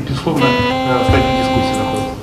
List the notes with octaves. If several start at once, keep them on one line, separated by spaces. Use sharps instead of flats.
B3
C4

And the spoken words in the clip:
безусловно, э, в стадии дискуссии находится.